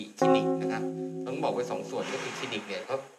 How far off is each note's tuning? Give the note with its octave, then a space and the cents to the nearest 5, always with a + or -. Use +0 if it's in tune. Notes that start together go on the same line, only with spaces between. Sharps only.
E3 +0 C4 +35 F#4 +0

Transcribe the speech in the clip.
คลินิกนะครับต้องบอกไว้สองส่วนก็คือคลินิกเนี่ยเขา